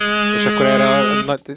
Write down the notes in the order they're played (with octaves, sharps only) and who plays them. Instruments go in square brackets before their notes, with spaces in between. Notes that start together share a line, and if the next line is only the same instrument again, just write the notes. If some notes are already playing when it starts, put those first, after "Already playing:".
Already playing: [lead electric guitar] G#3